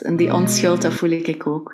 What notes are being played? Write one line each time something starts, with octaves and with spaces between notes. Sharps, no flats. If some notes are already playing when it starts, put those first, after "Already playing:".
B2 G#3 D#5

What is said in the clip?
En die onschuld, dat voel ik ook.